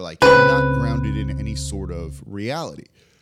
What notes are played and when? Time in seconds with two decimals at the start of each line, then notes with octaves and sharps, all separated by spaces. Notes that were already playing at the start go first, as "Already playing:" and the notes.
0.22 C#2 C#3 C4 B4